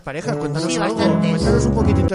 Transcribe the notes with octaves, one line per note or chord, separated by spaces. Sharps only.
D3
E3
F#2 E3 G#3
C#2 A#2 C#3 G#3
E2 G2 E3 C4 C#4